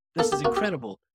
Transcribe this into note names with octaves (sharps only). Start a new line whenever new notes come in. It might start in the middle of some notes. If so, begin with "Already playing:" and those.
A#3 A4
G4
A#3 F#4
G4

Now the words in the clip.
This is incredible.